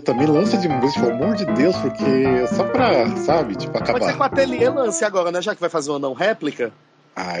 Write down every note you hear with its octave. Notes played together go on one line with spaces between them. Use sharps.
G#5
A#1 G5
D5
A#2 G3 A#3
G5
A#1 G5
A#5
A#2 G3 A#3 F5
D#5
E5
A1 D#5
D#5
A2 E3 G#3 E5
E5
A1
A2 E3 G#3
B1 F5
D5
A#2 G3
D5
A#4
B1 B4
F4
A#2 G3 F#4
F4
C2
C3 D#3
C2
C3 D#3
B1 F4
D#4
B2 F#3 B3
E4
E4